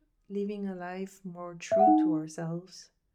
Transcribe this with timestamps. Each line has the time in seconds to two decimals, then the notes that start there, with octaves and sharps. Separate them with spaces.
1.72 E5
1.79 F#5
1.87 D#4